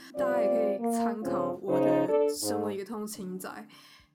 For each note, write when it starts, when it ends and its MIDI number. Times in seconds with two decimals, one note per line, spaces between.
0.15 0.73 55
0.15 0.73 60
0.15 0.73 65
0.15 0.73 74
0.79 1.11 58
1.22 1.50 43
1.22 1.50 49
1.22 1.50 53
1.22 1.50 60
1.22 1.50 61
1.22 1.50 65
1.68 2.03 49
1.68 2.03 63
1.68 2.03 72
2.08 2.29 62
2.08 2.29 69
2.08 2.29 74
2.42 2.68 44